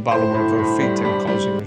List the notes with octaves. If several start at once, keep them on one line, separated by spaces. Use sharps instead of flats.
A2 C5
A2
A2
G3
G3
G3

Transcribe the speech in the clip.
bottom of her feet and causing her